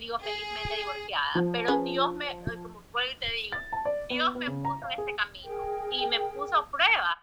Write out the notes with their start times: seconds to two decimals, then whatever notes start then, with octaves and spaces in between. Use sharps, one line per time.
0.23 G#4
1.35 F3
1.68 C#4 G#4 B4
3.52 A6
3.72 A5
3.85 D5
4.10 B3
4.35 B3
4.47 C#3
4.65 A#5
4.82 F5
4.98 G#4
5.44 G#4 A#4 G5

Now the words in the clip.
digo felizmente divorciada, pero Dios me, como vuelvo y te digo, Dios me puso en este camino y me puso a prueba